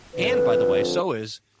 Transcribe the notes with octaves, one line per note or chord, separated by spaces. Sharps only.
F2 D3 F3 B4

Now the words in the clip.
And by the way, so is